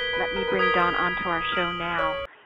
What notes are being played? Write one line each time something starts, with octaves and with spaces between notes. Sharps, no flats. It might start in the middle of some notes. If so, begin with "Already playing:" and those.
Already playing: A#4 B4 D#6 G#6 B6 D7 G7
B4
A#4
B4
A#4 D#6 G#6 B6 D7 G7
F6 G#6 B6 D7 F#7
C#5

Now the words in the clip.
let me bring Donna onto our show now.